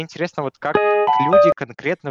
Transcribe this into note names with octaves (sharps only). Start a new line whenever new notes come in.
G#4 D#5
F#5 A5 B5
D5 D#6